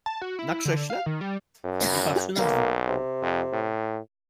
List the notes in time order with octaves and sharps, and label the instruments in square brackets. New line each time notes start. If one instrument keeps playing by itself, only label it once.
[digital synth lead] A5
F#4
E4
D3
F5
D#3
G3
[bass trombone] F#2
[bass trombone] B1 [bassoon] A#3
[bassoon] C3
[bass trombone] F2
A2